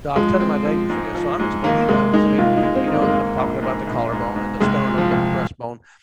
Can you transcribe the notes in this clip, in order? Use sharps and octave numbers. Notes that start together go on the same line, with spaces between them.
F3 G#3
C4
F3
G#2
F3
G#2
D#3 A#3
C3 G#3
G#3 D#4
C2 F4
D#4
G#3
C4
D#3
A#3
G#3
G#2 A#3
A#1
G#2
A#1
G#2
G#2
C2 G#3
A#2
F3
C2